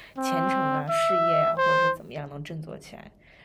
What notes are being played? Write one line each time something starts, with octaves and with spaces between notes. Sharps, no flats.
C4
E5
C5